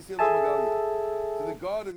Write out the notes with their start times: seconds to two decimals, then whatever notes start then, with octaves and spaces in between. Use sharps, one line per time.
0.19 G#4 A4 E5 G#5 A5